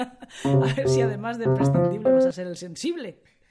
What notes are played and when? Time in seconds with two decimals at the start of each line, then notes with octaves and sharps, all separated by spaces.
0.45 C#3
0.53 C3
0.85 C3
1.45 C3
1.60 C#3
1.74 F3
2.05 C4